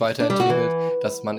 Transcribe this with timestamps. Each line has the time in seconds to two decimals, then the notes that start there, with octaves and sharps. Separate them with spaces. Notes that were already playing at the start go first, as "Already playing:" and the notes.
0.20 D4
0.30 G3
0.40 F#4
0.50 E3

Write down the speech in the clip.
weiterentwickelt, dass man